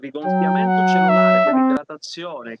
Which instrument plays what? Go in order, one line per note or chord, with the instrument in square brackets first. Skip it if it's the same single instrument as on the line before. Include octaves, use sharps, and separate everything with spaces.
[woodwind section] F#3 [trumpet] G5
[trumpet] F#5
E5
[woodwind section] D4
C4